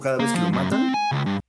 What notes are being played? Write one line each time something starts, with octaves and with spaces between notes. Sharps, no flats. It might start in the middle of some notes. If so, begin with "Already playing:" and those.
A#3
F3
F#2
C4
G#5
C#2
G2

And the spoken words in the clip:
cada vez que lo matan